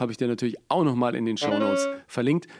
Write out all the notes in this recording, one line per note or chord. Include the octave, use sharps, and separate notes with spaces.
D3
D4
C#4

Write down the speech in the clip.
habe ich dir natürlich auch nochmal in den Shownotes verlinkt.